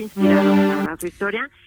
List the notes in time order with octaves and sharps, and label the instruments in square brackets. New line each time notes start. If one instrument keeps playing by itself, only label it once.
[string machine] G3 D4